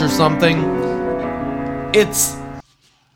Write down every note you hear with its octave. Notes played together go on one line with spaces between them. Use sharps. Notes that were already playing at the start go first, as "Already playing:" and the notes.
Already playing: G2 C4
G3
G2
C#3
F#3
B3
C#3
E3
E2
C#3